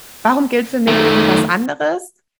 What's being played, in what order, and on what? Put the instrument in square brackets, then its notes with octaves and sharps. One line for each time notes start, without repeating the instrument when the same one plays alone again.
[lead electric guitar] D#3 A3